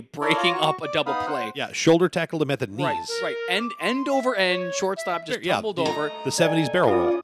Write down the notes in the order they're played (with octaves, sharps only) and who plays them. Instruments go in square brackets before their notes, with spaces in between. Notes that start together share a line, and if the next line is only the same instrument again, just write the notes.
[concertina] E4 A4 A#4 C#5 D5
F4 C#5 F5 A#5 D6
F#4 C#6
D5
B3 D#4 F5 B5 D#6
C5 F#5
[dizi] A5
A#4
D6
C6
E5
C#5
E5
[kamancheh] A3 D#5 [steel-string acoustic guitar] A#5
[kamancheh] A4 G#5 [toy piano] D5 D#5 G5
[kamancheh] C#4 D#6 [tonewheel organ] F4 D5 [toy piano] E5 B5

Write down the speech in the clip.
breaking up a double play. yeah, shoulder tackled him at the Right, knees. right. End end over end, shortstop just Yeah, tumbled the, over. The 70s barrel roll.